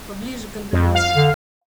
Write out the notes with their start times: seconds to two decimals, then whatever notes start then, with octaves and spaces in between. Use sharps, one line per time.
0.73 F2
0.95 F5
1.15 D3